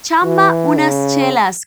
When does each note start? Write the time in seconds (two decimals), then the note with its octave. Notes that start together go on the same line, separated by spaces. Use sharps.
0.24 E3
0.77 C#3